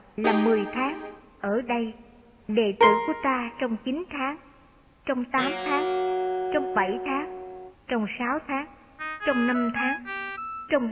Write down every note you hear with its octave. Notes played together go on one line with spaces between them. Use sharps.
D#4 G4 G#4 G5
A#4 C6
F#3 A#3
D#4
G#4
E5
G#5
G4
E6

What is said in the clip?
là mười tháng, ở đây đệ tử của ta trong chín tháng, trong tám tháng, trong bảy tháng, trong sáu tháng, trong năm tháng, trong